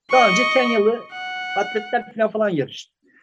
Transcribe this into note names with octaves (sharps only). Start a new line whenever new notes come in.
D#5 C#6
F#5